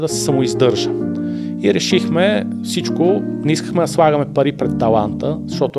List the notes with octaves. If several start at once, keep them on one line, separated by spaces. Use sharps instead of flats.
C2 A#2 G#3 F4 G#4
F4 G#4
D#4 G4
D4 F4
G2 F3 A#3 D4
D4
G#2 G3 A#3
A#2 G3 A#3 F4
D#4
D4
D#4
C2 C3 D#3 G#3
D#2 D3 G3 A#3 D4
C3 F3 D#4